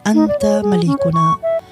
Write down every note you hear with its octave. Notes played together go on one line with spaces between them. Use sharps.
D#4
D5
C#5
G#4
C#4
C#5
C#6
E5